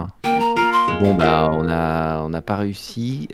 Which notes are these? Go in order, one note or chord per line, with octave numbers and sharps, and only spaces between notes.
A#3 G5
A#5
F4 A#4 A#5
C6
G#3
F5
C4 F4 A#4 D#5